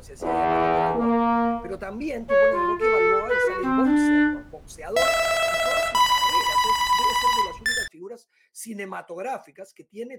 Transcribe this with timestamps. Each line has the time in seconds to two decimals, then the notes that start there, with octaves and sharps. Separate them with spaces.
0.21 E2
0.95 A#3
2.29 C#5
2.52 F4
2.80 A4
3.29 B4
3.46 F#4
3.62 C4
3.85 D4
4.96 E5
5.95 B5
7.66 A6